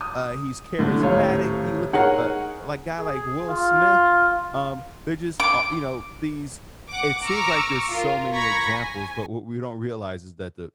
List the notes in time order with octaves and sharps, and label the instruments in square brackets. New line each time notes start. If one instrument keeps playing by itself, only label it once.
[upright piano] D#6
A2 D3 A3
D#1 A2 C#5 F5
D#4 G#4 A#4 C#5 F#5
[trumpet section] G#4
F4
[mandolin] D6
[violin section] F#5 D6
A#5 C#6 D6 E6 F6
F4 A#4
A#5 B5 C#6 G#6 A#6 B6
G#5